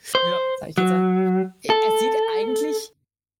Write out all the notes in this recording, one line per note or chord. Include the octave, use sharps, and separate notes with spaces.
C5
F#3
A4